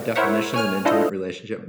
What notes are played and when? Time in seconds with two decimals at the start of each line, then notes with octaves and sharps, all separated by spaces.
0.16 E4 A#4 C5 C#5 E5 F#5
0.54 C#5 G#5 F6
0.85 D4 E4 F4 A4 C5 D#5